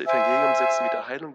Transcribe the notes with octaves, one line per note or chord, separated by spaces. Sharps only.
C5 E5 G#5 E6